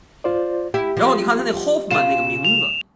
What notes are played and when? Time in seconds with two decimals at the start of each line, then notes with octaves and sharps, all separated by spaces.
0.24 F4 C5 D5
0.74 E4 G4
0.97 F3
1.91 C#3 F4 E7
2.45 F7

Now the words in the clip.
对。然后你看他那 Hoffman 那个名字，